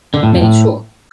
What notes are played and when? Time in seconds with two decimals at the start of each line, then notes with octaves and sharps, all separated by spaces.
0.14 D3
0.23 A2
0.32 F2
0.41 A2